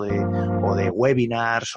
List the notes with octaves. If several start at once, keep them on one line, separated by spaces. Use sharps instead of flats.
G2 F3 A#3